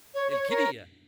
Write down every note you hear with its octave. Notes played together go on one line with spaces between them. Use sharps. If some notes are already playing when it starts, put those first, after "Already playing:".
C#5
C#5
A#4